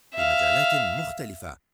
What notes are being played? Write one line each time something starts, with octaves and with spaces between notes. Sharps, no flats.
E5 F5